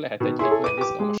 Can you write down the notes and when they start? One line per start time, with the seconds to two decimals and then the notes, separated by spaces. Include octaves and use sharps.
0.20 B2 D#3
0.39 E4 G#4 C#5 C6
0.51 A4
0.64 B4 D6 D#7
0.78 G4 D6
0.99 G#3